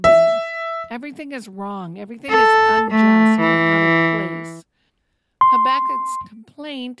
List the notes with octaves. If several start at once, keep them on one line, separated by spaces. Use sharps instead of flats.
E5
A4
A3
E3
C6